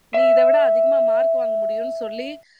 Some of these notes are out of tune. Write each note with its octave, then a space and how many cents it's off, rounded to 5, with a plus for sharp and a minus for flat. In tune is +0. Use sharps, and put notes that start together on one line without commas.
E5 +0